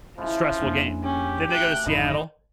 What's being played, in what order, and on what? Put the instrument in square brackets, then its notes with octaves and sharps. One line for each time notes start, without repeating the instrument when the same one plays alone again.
[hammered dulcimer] C#3 G#3 E4 [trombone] F3
[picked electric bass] F2 A#3 D4
[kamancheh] C#4 [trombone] G4
[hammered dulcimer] A3 F#4 D6 [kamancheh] G5 F#6
[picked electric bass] G#1 F2 D3 [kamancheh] D#4 [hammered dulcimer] B5 C6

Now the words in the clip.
stressful game. Then they go to Seattle,